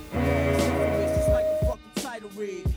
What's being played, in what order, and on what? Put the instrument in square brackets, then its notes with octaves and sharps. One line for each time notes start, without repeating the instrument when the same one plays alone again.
[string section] E2 C#3
[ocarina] D#5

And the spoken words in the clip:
My mob is infamous, it's like the fucking title read.